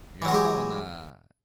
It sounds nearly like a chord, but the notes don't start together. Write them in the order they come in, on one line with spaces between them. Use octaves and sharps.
E3 F#3 F#4 G#3 G4